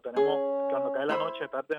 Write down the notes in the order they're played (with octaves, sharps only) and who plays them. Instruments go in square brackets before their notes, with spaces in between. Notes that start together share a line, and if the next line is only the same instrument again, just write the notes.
[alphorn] C#4 [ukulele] G#4
[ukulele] E4 C5 B5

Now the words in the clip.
tenemos, cuando cae la noche, tarde